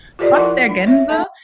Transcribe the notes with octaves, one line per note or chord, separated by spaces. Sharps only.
F4 G4 A4 C5 D5 D#5
F3 E4 A#4 F#5 C6
D4
C#5 E5
A3 C#4 D#4 A4 A5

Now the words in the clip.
trotz der Gänse